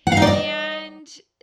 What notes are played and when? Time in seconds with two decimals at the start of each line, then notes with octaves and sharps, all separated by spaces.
0.07 F#5
0.12 F5
0.17 D#4
0.22 D5
0.27 D#5